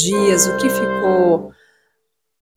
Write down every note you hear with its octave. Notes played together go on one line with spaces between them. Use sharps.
C2 C3 G3 C5
C2 C3 G3
D2 C3 G3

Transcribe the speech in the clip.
dias, o que ficou